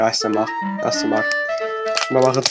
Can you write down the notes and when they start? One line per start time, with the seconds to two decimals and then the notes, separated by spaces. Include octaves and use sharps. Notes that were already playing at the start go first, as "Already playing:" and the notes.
0.21 A4
0.34 E4
0.48 A#5
0.62 G3
0.78 D#5
0.94 D4
1.12 D5
1.49 E5
1.61 A4
1.86 E5
2.15 G#4
2.30 F#4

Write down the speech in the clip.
ASMR. ASMR. Uma barra de